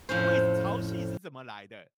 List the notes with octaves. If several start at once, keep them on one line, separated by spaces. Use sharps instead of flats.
F2 A2 C#4 C5